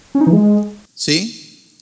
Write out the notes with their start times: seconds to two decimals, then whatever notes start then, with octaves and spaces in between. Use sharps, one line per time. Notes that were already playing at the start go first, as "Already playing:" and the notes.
0.15 C#4
0.21 D#4
0.27 E3
0.33 G#3